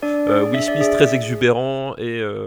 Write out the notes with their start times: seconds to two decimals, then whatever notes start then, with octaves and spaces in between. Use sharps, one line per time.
0.02 D4 D5
0.28 G#4
0.54 D4 E5
0.68 D5
0.81 G#4 E5